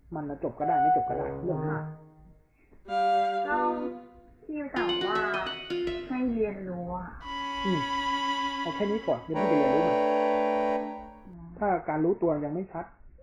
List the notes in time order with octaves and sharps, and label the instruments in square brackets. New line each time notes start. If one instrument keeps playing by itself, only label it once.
[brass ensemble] F#5
C#2
D#3
[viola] G3 F5
B3 F4
[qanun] F4
F#5
F#4
E5
D#5
F#5
F4
E5
[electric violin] C#4 B5
[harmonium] A3 D4 B4 C#5 G5 A#5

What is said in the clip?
มันอะจบก็ได้ไม่จบก็ได้ เรื่องของมันค่ะเราที่จะบอกว่าให้เรียนรู้อะอืมเอาแค่นี้ก่อนอย่าเพิ่งไปเรียนรู้มันอืมถ้าการรู้ตัวยังไม่ชัด